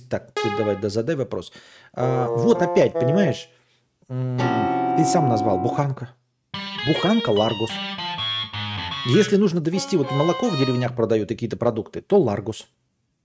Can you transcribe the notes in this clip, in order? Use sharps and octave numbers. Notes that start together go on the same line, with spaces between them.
G#4
A#2
A#2
F3
E3
C3 F3 C#4 E4 F#4
G3
G#4
A#4
B5
A#5
G3
F3
A2
G#2
F2
C#3
F#3
C#4
C5 F#5
D#5 A#5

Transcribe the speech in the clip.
Так, ты давай, да задай вопрос. А, вот опять, понимаешь, ты сам назвал буханка. Буханка Ларгус. Если нужно довести, вот молоко в деревнях продают какие-то продукты, то Ларгус.